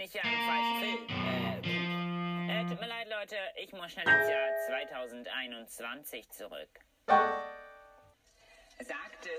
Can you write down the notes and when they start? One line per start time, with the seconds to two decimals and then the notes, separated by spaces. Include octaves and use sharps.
0.24 A#3
1.10 F#2 B2
1.65 F3
4.06 G#4 D5 E5 G6 A#6
7.08 A4 D5 D#5 F#5 G5 C#6